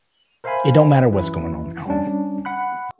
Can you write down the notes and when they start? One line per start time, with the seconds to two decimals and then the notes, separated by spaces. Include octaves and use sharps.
0.44 A#4 C5 E5 F5 G#5 B5
1.13 F#2 E3 E4 B4
1.85 G3 C#4 D4
2.45 F#5 B5 F#6